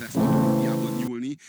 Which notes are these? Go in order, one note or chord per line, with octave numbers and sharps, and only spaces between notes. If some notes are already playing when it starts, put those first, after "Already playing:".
C#3 E3 A3 C4